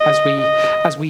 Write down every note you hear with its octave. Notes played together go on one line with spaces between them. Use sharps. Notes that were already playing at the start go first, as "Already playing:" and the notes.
Already playing: D#5
D#5